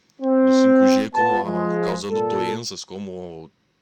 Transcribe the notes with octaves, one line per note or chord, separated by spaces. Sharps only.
C4
B3 F4 A5
F3 G#3
A#2 A4